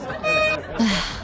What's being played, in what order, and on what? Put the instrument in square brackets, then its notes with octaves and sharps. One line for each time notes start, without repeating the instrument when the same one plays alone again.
[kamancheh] D#5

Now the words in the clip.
哎呀！